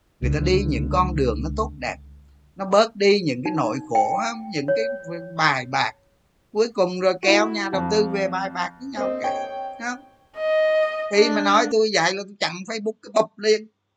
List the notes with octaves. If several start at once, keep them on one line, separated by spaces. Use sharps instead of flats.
C#2 D3
D#4
G5
C#5
E4 F#4
F2
C4 C5 D#5
C#5 G5
D#5
D4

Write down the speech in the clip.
Người ta đi những con đường nó tốt đẹp nó bớt đi những cái nỗi khổ, những cái bài bạc. Cuối cùng rồi kéo nhà đầu tư về bài bạc với nhau cả không? Khi mà nói tôi dạy là tôi chặn facebook cái bụp liền.